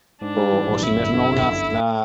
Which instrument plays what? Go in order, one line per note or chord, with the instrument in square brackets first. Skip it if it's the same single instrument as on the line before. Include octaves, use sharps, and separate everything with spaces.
[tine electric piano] G#2 [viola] D4
[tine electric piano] G3
E3
A#1
[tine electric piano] F#2 [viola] E4
[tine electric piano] G1
D3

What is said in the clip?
o, o si més no, una, una